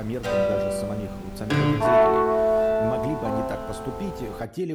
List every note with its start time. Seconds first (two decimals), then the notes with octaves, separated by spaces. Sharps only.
0.23 G3 B3 F4
1.50 A#2 D3 F3
1.80 A3 E4 F#4
2.57 A5
3.25 C4